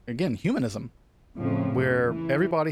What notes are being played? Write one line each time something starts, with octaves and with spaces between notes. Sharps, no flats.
F2 A2 C#3 F3
E3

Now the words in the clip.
again, humanism, where everybody